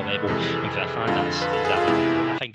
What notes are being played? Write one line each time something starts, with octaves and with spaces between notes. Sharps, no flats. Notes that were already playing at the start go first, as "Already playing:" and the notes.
Already playing: F2 D3 A3 B4
F2 C3 E3 G#3 A4
F2 D3 G#3 F4
B4
A4
G#4
F4
E2 C3 E3 G#3 E4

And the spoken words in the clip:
level. And for a fan, that's exactly what you want. I think